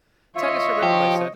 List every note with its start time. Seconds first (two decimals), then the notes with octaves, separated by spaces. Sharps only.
0.36 F4 C#5 D#5 E5 C#6
0.83 F3 G4